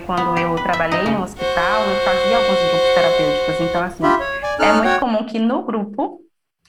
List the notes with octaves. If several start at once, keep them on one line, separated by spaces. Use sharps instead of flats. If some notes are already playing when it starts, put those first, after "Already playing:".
B3
G4
B4
E5
D#4
C#3
F#4 C5
F4 G4 E5 B5
C#5
D5 G#5
C#4 D#4 A4 F6 F#6
F#4 C#5 F#5 G5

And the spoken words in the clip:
Quando eu trabalhei em um hospital, eu fazia alguns grupos terapêuticos. Então, assim, é muito comum que no grupo